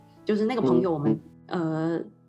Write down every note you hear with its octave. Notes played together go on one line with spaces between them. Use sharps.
C3
B2
A2